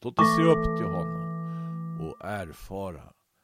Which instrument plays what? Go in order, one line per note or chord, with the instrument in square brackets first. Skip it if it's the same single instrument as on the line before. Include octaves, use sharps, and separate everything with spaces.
[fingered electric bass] E3 [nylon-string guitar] A3 [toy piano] C#6 [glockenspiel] D6 A#6